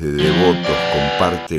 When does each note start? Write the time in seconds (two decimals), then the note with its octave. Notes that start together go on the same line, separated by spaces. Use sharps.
0.20 F3 C4
0.65 B3 D5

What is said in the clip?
de devotos comparte